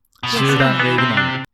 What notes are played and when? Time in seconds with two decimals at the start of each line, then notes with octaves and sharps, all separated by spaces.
0.23 B2
0.36 C3
0.49 D3 B3
0.60 E3 C4
0.80 B3
0.98 C3 C4
1.17 D4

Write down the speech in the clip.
集団でいるのに、